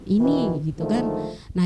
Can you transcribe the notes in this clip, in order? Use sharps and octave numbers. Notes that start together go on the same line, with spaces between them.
F2 B2 D#3 E3
G#2 D3 D#3 F3 A3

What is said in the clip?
ini gitu kan. Nah,